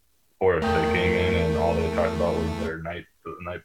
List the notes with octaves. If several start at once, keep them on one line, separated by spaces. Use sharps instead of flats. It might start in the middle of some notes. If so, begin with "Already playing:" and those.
E2 A3 A#4 G5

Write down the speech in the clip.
or if they came in and all they talked about was their night the night